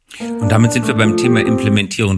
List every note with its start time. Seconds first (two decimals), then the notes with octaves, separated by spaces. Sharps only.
0.20 A#3
0.41 D4
0.62 D4
0.83 A3
1.04 F3
1.24 G4
1.45 C4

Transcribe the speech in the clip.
Und damit sind wir beim Thema Implementierung.